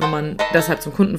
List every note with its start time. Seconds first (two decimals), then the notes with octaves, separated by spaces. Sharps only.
0.01 A4 C5 F#5 G5
0.39 D#3 D#4 A4 B4 D#5
0.57 D#4 A4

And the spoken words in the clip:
wenn man deshalb zum Kunden